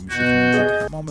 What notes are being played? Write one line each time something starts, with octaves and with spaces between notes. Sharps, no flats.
B2 F#4 G6
G#4 D#5